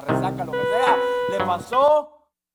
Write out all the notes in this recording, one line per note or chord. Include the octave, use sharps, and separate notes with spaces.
C2 C3 D#3
B4
C4 C#4 F#4
G2 F#3
B4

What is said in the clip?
resaca, lo que sea, le pasó